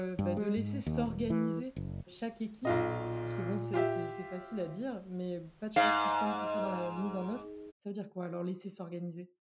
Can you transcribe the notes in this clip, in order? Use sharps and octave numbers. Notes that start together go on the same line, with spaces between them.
G2
G#3
G#2
D#2
E1
E3
F#1
B1 A#2 F4 D#5
F4 G4 E5
G#2 F5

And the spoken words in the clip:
bah, de laisser s'organiser chaque équipe? Parce que bon, c'est facile à dire, mais pas toujours si simple que ça dans la mise en œuvre. Ça veut dire quoi alors laisser s'organiser?